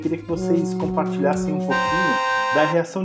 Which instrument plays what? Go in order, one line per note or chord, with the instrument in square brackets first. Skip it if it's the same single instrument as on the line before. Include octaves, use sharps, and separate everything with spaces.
[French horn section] F#3
[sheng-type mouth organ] C5 G5 A#5